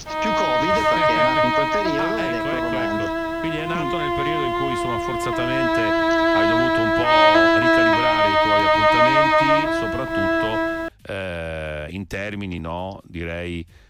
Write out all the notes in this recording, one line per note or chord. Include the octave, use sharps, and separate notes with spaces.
D#4
E4
F4
E4
D#4
E4
E4
D#4
E4
E4
E4